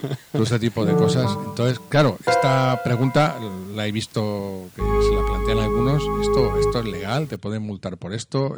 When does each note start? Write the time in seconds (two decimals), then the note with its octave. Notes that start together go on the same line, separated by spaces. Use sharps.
0.81 D3 F3 D#4
1.23 G#2 G3
2.27 B4 C5 F5
4.79 G#1 G#4 C#6